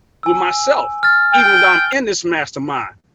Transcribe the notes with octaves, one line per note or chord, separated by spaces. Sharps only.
G#5 E6
F6 A6
G5